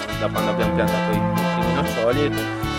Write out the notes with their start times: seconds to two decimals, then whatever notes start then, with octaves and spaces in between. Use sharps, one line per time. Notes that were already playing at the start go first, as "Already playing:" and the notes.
0.32 F3
2.07 A2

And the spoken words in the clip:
da quando abbiamo piantato i, i primi noccioli